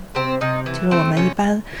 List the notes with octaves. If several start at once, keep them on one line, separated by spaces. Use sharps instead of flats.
C3 C4
C3 D#4
E3
A3 C4
C3 C#4